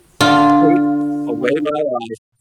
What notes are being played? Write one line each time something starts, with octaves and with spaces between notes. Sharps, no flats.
D3 F4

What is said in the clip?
Take away my life.